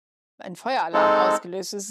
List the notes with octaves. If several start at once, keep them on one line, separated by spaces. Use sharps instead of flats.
G#3 C4 D#4 A4